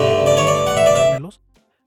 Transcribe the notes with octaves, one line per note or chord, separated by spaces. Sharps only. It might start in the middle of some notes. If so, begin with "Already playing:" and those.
Already playing: G2 D3 A3
D5
C#5
D5
F#5
E5
D5
E5